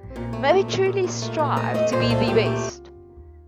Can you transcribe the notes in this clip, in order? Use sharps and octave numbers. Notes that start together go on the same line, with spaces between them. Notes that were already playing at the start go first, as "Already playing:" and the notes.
A#2
A3
A#2
A#2
A#2
A#2
A3
A#2
A3 D#5
A3 D#5
A#2 C5
A3 A4
A#2 G4
A3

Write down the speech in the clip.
maybe truly strive to be the best,